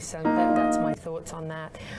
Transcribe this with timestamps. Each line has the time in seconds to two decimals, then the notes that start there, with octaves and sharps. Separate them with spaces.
0.25 A#3 D#4
0.37 F4
0.50 D#4
0.56 D#5